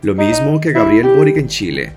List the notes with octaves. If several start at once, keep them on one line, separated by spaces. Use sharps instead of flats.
D#4
E4
G4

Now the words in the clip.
Lo mismo que Gabriel Boric en Chile.